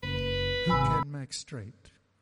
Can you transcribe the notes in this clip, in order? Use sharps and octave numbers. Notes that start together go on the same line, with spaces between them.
F#1 B4
G#1 C3 G#5 B5 E6